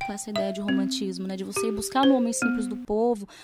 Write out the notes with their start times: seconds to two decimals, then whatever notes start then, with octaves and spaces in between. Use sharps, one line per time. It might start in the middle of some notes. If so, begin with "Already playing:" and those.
0.01 G5
0.36 E5
0.68 C4
1.56 G4
2.03 C5
2.42 B3